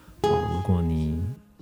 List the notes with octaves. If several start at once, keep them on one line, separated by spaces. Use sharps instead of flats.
G#4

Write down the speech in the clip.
哦，如果你